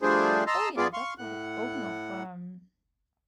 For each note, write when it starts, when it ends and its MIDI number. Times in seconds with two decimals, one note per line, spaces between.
0.02 0.44 53
0.02 0.44 55
0.02 0.44 57
0.02 0.44 62
0.02 0.44 68
0.02 0.44 72
0.47 0.69 75
0.47 0.69 81
0.47 0.69 82
0.47 0.69 84
0.47 0.69 88
0.77 0.88 59
0.77 0.88 65
0.77 0.88 68
0.77 0.88 74
0.93 1.14 77
0.93 1.14 84
0.93 1.14 85
1.18 2.23 45
1.18 2.23 78